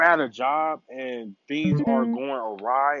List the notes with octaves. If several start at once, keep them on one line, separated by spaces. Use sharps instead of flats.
F#3
D3
D4
A#3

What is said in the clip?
at a job and things are going awry